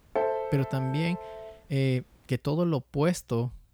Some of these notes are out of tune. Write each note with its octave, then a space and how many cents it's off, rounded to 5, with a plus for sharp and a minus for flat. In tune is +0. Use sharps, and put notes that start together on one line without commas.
A4 +0 C5 +0 E5 +0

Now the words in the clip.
pero también eh, que todo lo opuesto